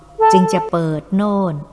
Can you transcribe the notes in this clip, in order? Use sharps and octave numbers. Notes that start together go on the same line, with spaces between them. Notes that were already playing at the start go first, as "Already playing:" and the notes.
A4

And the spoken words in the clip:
จึงจะเปิดโน่น